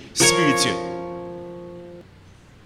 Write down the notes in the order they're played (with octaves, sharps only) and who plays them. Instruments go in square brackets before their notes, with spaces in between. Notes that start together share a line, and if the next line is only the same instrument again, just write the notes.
[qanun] F3 A#4 C#5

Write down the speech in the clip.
spirituelle.